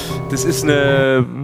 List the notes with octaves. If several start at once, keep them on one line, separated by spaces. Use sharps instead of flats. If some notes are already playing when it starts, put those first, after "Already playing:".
Already playing: E1
C2 C#6
C2
B2
D#3 A#5